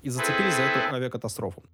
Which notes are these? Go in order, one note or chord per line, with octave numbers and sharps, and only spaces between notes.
C4 E4 G#4 A4 B4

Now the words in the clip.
И зацепились за эту авиакатастрофу.